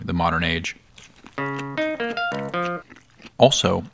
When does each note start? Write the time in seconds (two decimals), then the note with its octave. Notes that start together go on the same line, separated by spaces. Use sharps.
1.38 C#3
1.78 D#4
2.00 A#3
2.17 F5
2.32 C#2
2.54 F3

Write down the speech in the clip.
the modern age. Also,